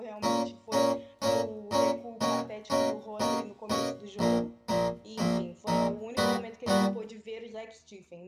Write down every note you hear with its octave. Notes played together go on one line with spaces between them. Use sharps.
A#2 A#3 C#4
A#2 A#3 C#4
A#2 A#3 C#4
A#2 A#3 C#4
B2 A#3 C#4
B2 A#3 C#4
B2 A#3 C#4
B2 A#3 C#4
A#1 A#2 A#3
A#1 A#2 A#3
A#1 A#2 A#3
A#1 A#2 A#3
A#2 G3 B3 F#4
A#2 G3 B3 F#4